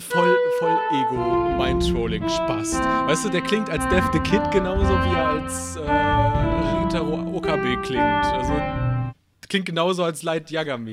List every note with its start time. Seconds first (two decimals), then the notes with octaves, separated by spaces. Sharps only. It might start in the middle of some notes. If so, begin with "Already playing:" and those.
0.11 B4
0.64 A4
1.16 C3 F4
1.33 E3
1.51 G3
1.63 G3
1.68 F3
1.81 F3
2.08 D3
2.21 E4
2.72 E3 C4
3.25 C4
3.77 C3 C4
3.91 F2
4.04 E2
4.16 F2
4.29 E2 D4
4.56 F2
4.76 E2
4.82 F2 C4
5.87 G2 D4
6.12 A2
6.35 C3
6.39 D3 E4
6.52 F3
6.65 G3
6.78 F3
7.43 G3 G4
7.69 F3
7.96 F3 D4
8.22 E3
8.44 E3
8.48 D3 C4
8.75 B2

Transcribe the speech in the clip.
voll, voll Ego-Mind-Trolling-Spast. Weißt du, der klingt als Death the Kid genauso wie er als äh, Ritaro Okabe klingt. Also klingt genauso als Light Yagami.